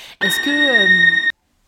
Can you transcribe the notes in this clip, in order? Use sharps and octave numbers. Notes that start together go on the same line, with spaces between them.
A#6